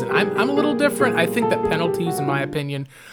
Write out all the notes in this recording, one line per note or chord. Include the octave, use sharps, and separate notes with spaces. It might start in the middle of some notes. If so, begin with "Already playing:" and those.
Already playing: A#2 G3 A#3 A#4 B4
G4
G3 G#4
A#3 G4
A#3 G#4
G3
A#2 G#4
G3
A#2 A4
G3 G#4
A#2 G4
G3 F#4
F#4
D3 F4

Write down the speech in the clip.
and I'm I'm a little different. I think that penalties, in my opinion,